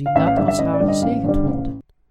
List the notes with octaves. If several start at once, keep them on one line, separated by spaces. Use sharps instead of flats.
F5
A1 E5
F5
G2 D3 G3 E5
E5
A1 D#5
D5
G2 D3 G3
D#5
A1 F5
G2 D3 G3
A1